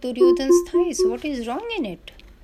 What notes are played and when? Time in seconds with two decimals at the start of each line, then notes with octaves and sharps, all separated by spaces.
0.20 F#4
0.24 F4
0.49 F4
0.74 F4
0.99 F#4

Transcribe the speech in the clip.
Duryodhan's thighs. What is wrong in it?